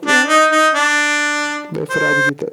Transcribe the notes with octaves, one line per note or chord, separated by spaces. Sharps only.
D4
D#4
D#4
D4
C5